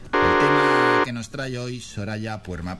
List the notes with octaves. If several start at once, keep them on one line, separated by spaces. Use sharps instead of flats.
D4 F#4 G#4 A#4 C5